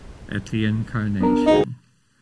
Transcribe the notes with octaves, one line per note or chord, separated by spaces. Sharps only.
B3 D4 A#4
D2 G#2 D#4 D#5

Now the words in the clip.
at the incarnation.